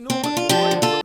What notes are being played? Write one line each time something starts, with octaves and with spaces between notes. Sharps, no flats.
C4
D4
F4
F3 D4 G4
D3
F4 A4